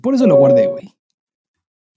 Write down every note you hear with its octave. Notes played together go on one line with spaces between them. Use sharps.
C#3 F#3 B3 C#5